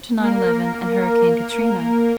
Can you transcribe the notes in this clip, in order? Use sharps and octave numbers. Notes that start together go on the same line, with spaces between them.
A#3 A#4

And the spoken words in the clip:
to 9 11 and Hurricane Katrina,